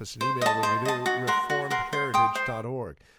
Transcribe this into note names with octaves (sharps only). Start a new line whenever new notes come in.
C5
D#5 A5
C5
D#5 A5
F#4
A#4 F#5 C6
F#4
A#4 F#5 C6
C5
G5 C6 D#6
C5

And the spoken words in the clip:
us an email when you do, reformedheritage.org.